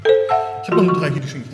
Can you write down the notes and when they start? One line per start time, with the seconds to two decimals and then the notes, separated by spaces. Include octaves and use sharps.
0.05 A4 C5
0.29 E5 F#5 A5 E6
0.72 E3 F4 F#4 C6
0.88 E3 C#6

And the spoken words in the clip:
Ich habe noch eine 3 hier geschenkt.